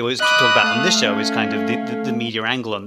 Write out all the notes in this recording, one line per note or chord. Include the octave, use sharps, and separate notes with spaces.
D#5 B5 D6 D#6 F#6
A3 F5
C#4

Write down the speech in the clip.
always talk about on this show is kind of the, the, the media angle on